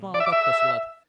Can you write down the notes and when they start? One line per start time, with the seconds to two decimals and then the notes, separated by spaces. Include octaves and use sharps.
0.14 D5
0.20 E5
0.26 D6
0.32 E5